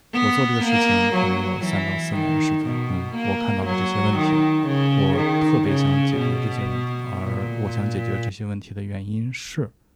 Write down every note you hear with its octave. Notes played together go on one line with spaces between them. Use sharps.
B3
A#3
F#3
E3
D#3
B2
A#3
F#3
D#3
C#3
D#3
C#3
B2
A#2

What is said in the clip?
我做这个事情可能有三到四年的时间，嗯我看到了这些问题，我特别想解决这些问题，而我想解决这些问题的原因是，